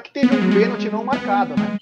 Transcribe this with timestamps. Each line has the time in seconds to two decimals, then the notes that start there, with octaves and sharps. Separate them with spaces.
0.23 B3
0.32 G#3
0.41 F#3
0.51 G#3
1.13 B3
1.57 G#3